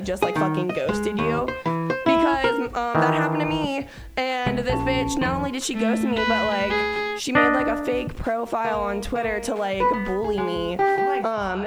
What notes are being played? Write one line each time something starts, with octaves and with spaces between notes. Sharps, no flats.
G#4
D#3
D#5
G#3
D#2
C5
E3
C5
E4
A#4
D#3 E3
C3 G#3
A#1 C#4 A5
F2 D#3 C6
A3
B4
G#4
D4 D#5
A#3
A#3
B4
B3
G#4
G#3
G4
G4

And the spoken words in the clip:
just like fucking ghosted you? Because um, that happened to me, and this bitch not only did she ghost me, but like she made like a fake profile on Twitter to like bully me. Oh my Um, God.